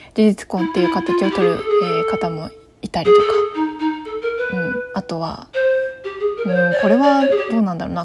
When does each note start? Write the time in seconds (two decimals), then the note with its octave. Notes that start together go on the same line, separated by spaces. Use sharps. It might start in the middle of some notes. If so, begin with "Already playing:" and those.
0.58 E4
0.75 F4
0.82 E4
1.07 F4
1.23 E4
1.32 G4
1.40 G#4
1.57 A4
1.69 G#4
1.81 A4
3.05 G#4
3.19 A4
3.32 G#4
3.55 D#4
3.80 D#4
4.05 A4
4.22 A#4
4.38 B4
5.54 C5
6.04 G4
6.20 G#4
6.37 A#4
6.48 C#5
6.54 C5
6.72 D5
6.78 C#5
7.03 D5
7.20 C#5
7.31 G#4
7.37 G4